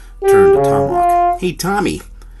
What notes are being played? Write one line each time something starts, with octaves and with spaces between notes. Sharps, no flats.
G4
C#3
F4